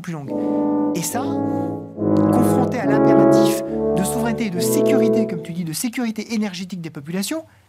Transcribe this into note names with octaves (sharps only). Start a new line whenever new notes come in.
A1 A2 G#3 B3 D4
A1 G#2 G#3 C#4
G#1 G#2 E3 G#3
D2 C#3 G#3 C#4 E4
D2 D3 A3
B2 A3 E4